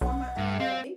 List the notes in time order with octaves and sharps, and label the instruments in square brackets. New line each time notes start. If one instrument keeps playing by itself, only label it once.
[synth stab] B1 [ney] F#5
[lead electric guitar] G2
[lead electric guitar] C4 [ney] F5